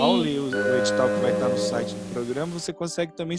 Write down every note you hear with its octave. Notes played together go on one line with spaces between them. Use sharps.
G#2 F#6
F#3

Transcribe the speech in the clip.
ao ler o, o, edital que vai estar no site do programa, você consegue também